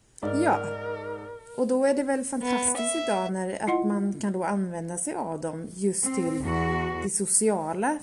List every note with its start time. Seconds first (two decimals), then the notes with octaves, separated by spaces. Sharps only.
0.23 G#2 A#4 D5
2.43 B3
2.77 E5
3.67 E4 F4 D#5 F#5 C6
6.02 C4
6.42 E2 F#4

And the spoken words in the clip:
Ja. Och då är det väl fantastiskt idag när, att man kan då använda sig av dem just till det sociala.